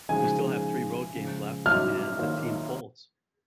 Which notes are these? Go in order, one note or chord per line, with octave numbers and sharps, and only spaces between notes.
C#3 F3 G#3 D#4 G#4 G#5
C#3 F3 G#3
F6
D#3 A#3 F4 C#5